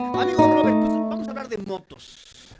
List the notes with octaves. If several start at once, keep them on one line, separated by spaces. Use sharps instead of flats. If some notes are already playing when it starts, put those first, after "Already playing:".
Already playing: B3
F#4
D#4
A3